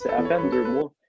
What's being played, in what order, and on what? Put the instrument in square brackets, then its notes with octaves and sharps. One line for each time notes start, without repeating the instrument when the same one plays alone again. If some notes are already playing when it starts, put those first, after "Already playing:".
Already playing: [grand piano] B4
A4
[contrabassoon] E2
[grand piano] C#5
[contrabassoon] F#2 [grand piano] B4
[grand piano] A4
B4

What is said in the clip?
C'est à peine deux mois.